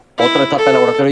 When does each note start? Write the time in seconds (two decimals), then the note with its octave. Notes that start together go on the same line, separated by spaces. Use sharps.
0.18 E4
0.58 A4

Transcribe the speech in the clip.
otra etapa de laboratorio